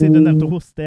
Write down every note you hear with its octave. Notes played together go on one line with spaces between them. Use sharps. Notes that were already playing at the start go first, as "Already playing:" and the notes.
Already playing: D#3